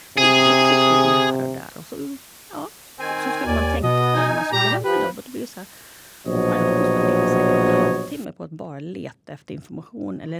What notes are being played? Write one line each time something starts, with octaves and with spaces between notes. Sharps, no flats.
C3 G#4
D#3 C4 G#5
D#2 D5
B2 B3 D#5
D#4 G#5
A#2 G3 G4 A#5
F3 G4 B4
A#1 B2 F#3 C5 C#5 D#5